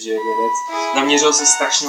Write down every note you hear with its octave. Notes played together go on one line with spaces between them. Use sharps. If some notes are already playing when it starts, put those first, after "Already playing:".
B5
E4 G#4
A5
F#5 A#5